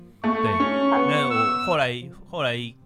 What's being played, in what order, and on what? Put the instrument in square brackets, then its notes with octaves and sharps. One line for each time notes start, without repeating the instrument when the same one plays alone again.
[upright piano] A3 [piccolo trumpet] C#6
[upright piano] C#4
[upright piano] B3 [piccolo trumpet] C#6
[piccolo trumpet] E6